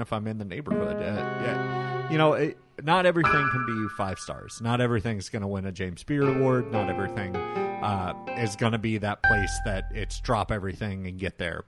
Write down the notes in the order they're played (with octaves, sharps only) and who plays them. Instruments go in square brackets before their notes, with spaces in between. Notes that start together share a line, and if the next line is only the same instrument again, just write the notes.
[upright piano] G#3
[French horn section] C3 [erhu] F#4
[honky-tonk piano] D6 E6 F#6 G#6 D7
[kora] C#3 A3 A4
A#2 C4
G#4 F#5
G3
C4
[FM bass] E1 [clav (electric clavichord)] G5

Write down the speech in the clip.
if I'm in the neighborhood. Uh, yeah, you know, it, not everything can be five stars. Not everything's going to win a James Beard Award. Not everything uh, is going to be that place that it's drop everything and get there.